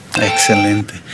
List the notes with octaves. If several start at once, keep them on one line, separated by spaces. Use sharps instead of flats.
C5
A4
G5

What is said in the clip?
Excelente.